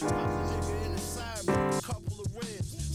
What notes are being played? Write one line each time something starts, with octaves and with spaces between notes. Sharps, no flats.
D#3 G#3 B3 D4 F4
D3 G3 C4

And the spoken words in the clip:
Popped the nigga in the side, broke a couple of ribs.